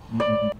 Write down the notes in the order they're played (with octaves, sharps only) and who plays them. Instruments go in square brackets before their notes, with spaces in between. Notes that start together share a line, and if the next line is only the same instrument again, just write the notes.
[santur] D5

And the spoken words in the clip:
Mm, mm, mm.